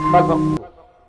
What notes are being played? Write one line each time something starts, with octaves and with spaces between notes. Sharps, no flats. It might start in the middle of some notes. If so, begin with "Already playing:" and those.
Already playing: D#3 C6
F#3
D#3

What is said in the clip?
قال فاقتلوه.